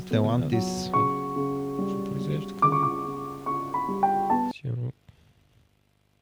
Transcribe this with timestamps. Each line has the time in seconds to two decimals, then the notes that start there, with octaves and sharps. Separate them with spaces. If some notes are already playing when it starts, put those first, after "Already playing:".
Already playing: F#3
0.11 B3
0.52 F#3
0.94 C#3 C#6
1.36 C#3
1.78 G3
2.20 G3
2.62 C#3 D6
2.72 C#6
2.83 D6
3.04 C#3
3.46 C#3 C#6
3.74 B5
3.88 G3
4.03 G5
4.30 B3 A5